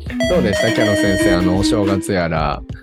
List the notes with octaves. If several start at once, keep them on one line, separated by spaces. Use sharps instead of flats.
B3
E5
F#3
D#5
E5
E4 D#5
D#4
E5
D#5
D#4
E4
D#4
D#4
E4